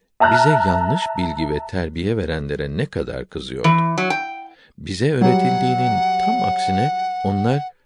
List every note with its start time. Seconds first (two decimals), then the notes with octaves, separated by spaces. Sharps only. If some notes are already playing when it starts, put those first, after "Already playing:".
0.20 E5 A5 A#5 F6 F#6
3.64 E3
3.98 F#3
4.10 G5
5.21 F#3 G3 F#5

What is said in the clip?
bize yanlış bilgi ve terbiye verenlere ne kadar kızıyordu. Bize öğretildiğinin tam aksine onlar